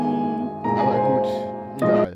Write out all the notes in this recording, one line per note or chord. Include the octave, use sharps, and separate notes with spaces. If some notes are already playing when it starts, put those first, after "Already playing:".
Already playing: D#3 G#3 G#5
A#2 G#3 A#5
G#5
C5
A#2 F3 G#3 D#5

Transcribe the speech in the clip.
Aber gut, egal.